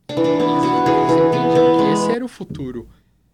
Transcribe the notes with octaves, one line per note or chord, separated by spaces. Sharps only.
D4
E3
D4
B3 E4
B3 F#4
E3 G#4
E3
B3
B3
G#3